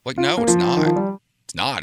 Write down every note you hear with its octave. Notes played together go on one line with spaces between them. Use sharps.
F4
A#3
F3
D#3
F3
G3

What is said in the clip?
Like no, it's not. It's not.